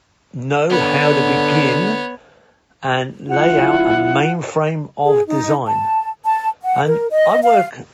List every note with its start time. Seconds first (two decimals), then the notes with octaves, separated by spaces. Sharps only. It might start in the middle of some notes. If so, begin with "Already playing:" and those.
0.70 D3 B3 C#5
3.29 D2 F#3 E4 F4 F#5
5.04 G#4
5.28 D#4
5.67 A5
6.25 A5
6.62 F#5
6.87 A#4
7.11 D#5
7.43 F5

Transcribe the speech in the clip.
know how to begin and lay out a mainframe of design. And I work